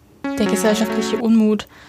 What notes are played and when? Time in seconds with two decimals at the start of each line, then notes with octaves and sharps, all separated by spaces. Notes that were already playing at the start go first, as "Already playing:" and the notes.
0.24 C#4
0.46 F#3
0.68 A3
0.90 A3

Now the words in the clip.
der gesellschaftliche Unmut